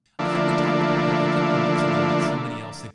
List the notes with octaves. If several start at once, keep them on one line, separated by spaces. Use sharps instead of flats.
D3 F3 A3 A#3 D4 E4